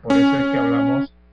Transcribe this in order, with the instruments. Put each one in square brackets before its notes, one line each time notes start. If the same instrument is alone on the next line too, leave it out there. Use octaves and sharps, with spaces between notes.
[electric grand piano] C#4